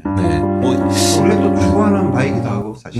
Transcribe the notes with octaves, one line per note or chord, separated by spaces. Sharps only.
G2
F4
G3
C#4
G2
F4
G3
C#4
G2
F4
G3
C#4
A#2